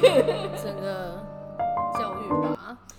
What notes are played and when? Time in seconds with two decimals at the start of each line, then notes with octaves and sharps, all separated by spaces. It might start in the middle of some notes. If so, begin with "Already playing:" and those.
Already playing: D3 G3 D4 D6
0.09 D5
0.17 D#5
1.59 F5
1.77 C6
1.95 D6
2.13 D6
2.30 D#3 B3 D4 C6